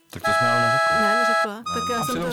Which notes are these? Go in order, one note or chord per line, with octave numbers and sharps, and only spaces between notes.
E5 G#5
D#6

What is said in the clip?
Tak to jsme ale neřekli. Ne, neřekla. Tak já A jsem to...